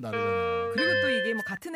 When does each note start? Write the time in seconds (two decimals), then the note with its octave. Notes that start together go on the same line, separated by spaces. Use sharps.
0.13 A#3
0.78 C5 A6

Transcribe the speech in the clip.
다르잖아요. 그리고 네. 또 이게 뭐 같은